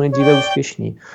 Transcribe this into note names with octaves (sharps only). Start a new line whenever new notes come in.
C#5
D5 G5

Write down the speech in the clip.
nejdříve úspěšní.